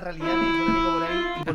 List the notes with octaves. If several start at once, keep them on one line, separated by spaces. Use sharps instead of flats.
E4
F4